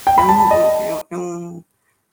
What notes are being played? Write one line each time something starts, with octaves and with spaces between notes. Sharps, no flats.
G5
B5
A5
A5
D#5